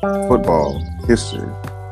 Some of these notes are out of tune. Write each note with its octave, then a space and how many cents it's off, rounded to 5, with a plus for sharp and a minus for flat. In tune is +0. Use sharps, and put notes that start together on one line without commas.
G3 +15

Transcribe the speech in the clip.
football history.